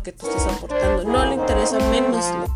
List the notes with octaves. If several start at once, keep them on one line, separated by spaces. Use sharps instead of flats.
B3 C#4 D#4 E4 A#4
D4 C5
D3 F#3 A#3 E4 G#4
D3 A#3 C4 C#4 D#4 C5
A3 C4
F3